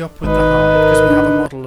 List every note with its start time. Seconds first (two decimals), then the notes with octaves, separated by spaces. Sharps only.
0.23 G#1 D#4 B4
0.74 A#4
1.08 D4